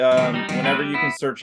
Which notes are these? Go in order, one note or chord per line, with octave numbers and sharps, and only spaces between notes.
B3
D#3 A3 C4
G3 D#4
D#3 G3 B3
A3 C4 E4 B4
G3
B3 E4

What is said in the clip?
um, whenever you can search